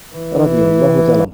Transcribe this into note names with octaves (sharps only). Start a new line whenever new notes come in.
E3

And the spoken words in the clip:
radi Allahu telam,